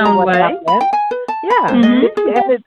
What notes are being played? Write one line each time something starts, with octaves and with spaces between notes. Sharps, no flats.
A#5
F5
B5
G5
G#5
B4
A5
B5
C5
D#5
G#4
G4